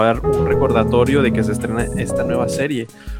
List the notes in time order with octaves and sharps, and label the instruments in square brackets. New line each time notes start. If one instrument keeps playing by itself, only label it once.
[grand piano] E2 G#4
E2
G#4
B2 A4
A3
B2
A3
A3
B2
B3
B3
G#3
F#2
B3 C#5
E3 C#5
G#3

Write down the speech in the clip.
a dar un recordatorio de que se estrena esta nueva serie,